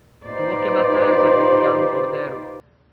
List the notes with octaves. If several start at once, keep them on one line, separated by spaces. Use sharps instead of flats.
D#4 F4 G4 B4 C5 D5